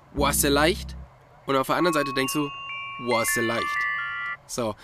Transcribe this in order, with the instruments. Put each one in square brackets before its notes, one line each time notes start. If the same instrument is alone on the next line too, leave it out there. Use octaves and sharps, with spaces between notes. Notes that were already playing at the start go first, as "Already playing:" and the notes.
[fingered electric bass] C2 E3 A3
[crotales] C#6
F7
D7
C7
A6
F#7
D6
B6
F6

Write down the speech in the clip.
wow, ist leicht? Und auf der anderen Seite denkst du, wow, ist leicht? So.